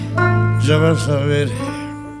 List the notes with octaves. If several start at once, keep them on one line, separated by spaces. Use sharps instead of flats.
F4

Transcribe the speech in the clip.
Ya vas a ver.